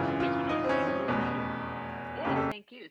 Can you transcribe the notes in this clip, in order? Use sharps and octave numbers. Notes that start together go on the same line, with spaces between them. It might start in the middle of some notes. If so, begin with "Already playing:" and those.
Already playing: G#1 F#2 C#3 E3 F4
F4
D#4
C4
C#4
C#4
F1 E2 B2
F#1 F2 C#3 G4
A4